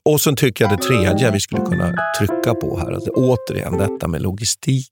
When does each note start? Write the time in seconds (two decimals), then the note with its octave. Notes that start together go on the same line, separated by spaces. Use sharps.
0.64 F5 G5 B5
0.78 C4 F#4 C#5 D#6 E6
0.92 D#4 F4 G4 G#4 D5
1.08 E3 G#3 G5
1.24 F3 A3 E5
1.53 G3 A3 F4 C5 F#5
1.69 F3 A6
1.97 E5 G#5 D#6 E6 F#6 G#6
2.29 E4 F4 C5
3.14 C5
3.72 C4 G4 A4